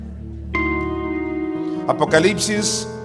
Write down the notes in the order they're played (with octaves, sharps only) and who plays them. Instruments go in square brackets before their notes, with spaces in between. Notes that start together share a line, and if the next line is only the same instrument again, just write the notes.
[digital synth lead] D#4 [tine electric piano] E4 [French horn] F#4 [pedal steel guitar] C6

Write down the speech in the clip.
Apocalipsis